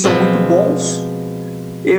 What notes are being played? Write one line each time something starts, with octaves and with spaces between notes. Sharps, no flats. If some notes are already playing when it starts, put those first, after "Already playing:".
B2 F3 G#3 C4